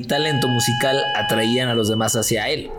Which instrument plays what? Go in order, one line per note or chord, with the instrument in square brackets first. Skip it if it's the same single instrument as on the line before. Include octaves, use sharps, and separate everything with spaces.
[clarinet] G#5 [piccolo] F#7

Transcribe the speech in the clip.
talento musical atraían a los demás hacia él